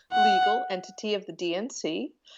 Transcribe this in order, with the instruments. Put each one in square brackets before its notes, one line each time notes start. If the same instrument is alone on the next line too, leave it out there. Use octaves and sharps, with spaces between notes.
[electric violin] F#5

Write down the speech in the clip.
legal entity of the DNC.